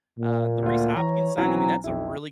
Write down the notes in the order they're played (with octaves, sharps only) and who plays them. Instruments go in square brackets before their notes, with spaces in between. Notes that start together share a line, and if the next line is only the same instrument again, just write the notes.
[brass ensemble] A#2
[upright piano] D2 F4
[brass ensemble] E3 C#5 [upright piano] A#5
[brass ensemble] B1 C4 A#5 [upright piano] E3 F#3 C#4
[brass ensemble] B1 [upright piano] F2 E4